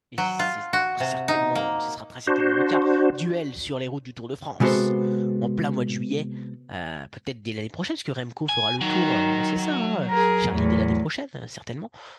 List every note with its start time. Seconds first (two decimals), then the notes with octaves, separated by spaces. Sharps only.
0.18 F#3
0.39 F4
0.73 F#4
1.00 C3
1.28 D#4
1.55 A#3
2.27 D4 F#4 C5
4.60 C3 G#3 B3 F#4 A4 C5
8.49 G#5
8.81 D#3 F#3
10.10 G#4 A#4
10.54 E2 A2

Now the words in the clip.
Et c'est très certainement, ce sera très certainement le cas. Duel sur les routes du Tour de France en plein mois de juillet. Euh, peut-être dès l'année prochaine, parce que Remco fera le tour, euh, c'est ça, hein, Charlie dès l'année prochaine, certainement.